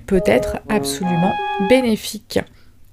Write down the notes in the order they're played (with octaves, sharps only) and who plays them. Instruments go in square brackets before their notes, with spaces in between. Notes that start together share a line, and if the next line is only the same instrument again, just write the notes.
[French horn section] G#4 D#5
C#3
[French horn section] B2 F3 [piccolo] G#5
[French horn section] G4